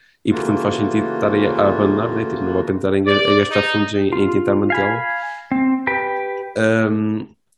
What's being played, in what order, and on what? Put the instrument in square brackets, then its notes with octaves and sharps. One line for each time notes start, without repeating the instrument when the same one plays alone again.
[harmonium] C#3 E3 A3 A#3 F4 F#4
[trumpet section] D5
D#4
[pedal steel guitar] F4
F5 G#5 B5
C4
G4 B4 G5